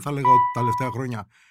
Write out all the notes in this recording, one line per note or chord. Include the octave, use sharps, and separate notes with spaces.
B5